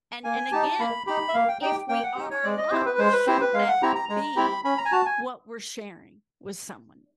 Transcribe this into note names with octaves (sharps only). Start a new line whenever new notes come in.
A#3 G#5
D#4 G4 A5
A#3 B5
D#4 G4 B5
E5
A#3 F5
G5
D#4 G4 G5
A#3 G5
F#5
D#4 G4
C#5
G#3 D5
D#5
C4 E4 G4 C5
B4
G#3 C5
B4
C4 E4 G4 C5
B4
G#3 F5
F#5
C4 E4 G4 A#5
A#5
G#3 A#5
C4 E4 G4 B5
C#4 B5
A#5
G#5
F#4 A5
G#5